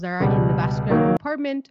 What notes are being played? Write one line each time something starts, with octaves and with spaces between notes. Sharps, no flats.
C#2 B2 G3
D#3 F#3 A#3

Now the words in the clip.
that are in the vascular compartment